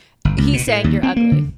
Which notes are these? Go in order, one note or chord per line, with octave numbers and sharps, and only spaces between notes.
G1
C#2
B2
A2
D#2
C4
A#3
D3